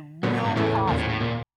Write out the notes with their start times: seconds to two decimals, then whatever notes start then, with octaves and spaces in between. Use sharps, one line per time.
0.23 A#2 D3 F#3 B3
0.34 A#2
0.44 G#2
0.55 E2 A2 C#3 E3 A3
0.87 D#2 A#2 C#3 F3
0.98 A2
1.09 A2
1.20 A#2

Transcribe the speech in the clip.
real positive